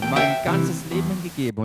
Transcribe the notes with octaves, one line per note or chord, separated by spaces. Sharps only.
E2 G5
E5 G5
C3 E3
E2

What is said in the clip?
mein ganzes Leben hingegeben.